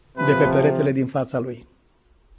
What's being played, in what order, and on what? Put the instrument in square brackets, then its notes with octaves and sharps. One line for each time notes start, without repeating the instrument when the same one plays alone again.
[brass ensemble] C3 F3 B4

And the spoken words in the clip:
de pe peretele din fața lui.